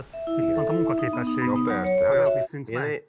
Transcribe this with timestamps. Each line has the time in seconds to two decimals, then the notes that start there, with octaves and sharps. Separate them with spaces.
0.13 E5
0.27 E4
0.42 E5
0.55 A4
0.70 E4
0.85 E5
0.99 D#4
1.13 B3
1.27 D#4
1.42 B3
1.56 D#4
1.70 F#3
1.84 C#5
1.98 C#5
2.12 F#4
2.26 E5